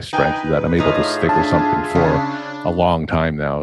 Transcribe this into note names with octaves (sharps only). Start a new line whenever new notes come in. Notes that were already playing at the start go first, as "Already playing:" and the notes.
D#4 B4 G5 G#5
A2 D#4 F4 G#4 E5
D4 A5
C#3 D4